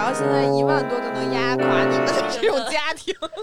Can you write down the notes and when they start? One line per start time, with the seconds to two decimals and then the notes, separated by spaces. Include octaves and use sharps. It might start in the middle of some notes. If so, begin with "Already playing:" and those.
Already playing: C3 D#3 G#3 B3 D#4
0.19 C#3
0.66 G#3 C4 E4
1.13 C3
1.58 A#2 F#3 A3 D4 F#4